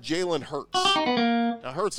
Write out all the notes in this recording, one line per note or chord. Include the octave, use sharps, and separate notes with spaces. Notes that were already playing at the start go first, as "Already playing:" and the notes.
F#4
G4
D#4
B3
A#3